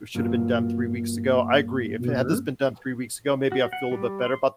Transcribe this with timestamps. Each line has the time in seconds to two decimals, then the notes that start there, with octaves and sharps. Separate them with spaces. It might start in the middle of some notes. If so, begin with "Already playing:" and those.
0.15 G2 F#3 A#3 F4
3.52 F#4
3.73 F#5
3.91 G3
4.23 C6